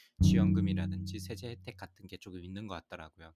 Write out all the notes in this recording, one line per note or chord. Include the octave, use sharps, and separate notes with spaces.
F#2 D#3